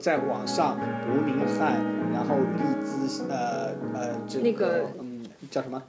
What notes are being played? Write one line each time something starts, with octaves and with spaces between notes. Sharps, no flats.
B2 G#3 C#4
B2 G#3 C#4
A#2 G#3 C#4
A#2 G#3 C#4
A#2 G#3 B3 D#4
A#2 G#3 B3 D#4
A#2 F3 G#3 D#4
A#2 F3 G#3 D#4
D#3 G#3 C#4
D#3 G#3 C#4
C#3 F#3 B3
C#3 F#3 B3
A#2 G#3 D#4
A#2 G#3 D#4
C#3 G#3 B3
C#3 G#3 B3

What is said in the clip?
再往上伯明翰。然后利兹，呃呃，这那个嗯叫什么？